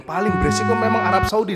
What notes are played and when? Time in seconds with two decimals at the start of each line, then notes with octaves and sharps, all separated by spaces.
0.08 F#4
0.28 F#2 F#3
0.48 G#2 G#3